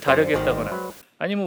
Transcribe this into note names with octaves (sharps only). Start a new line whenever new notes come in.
F#2 G3 C5
G#1 D#3 G3 G#3 G4 G#4
F#3 B4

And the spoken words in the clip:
다르게 했다거나 아니면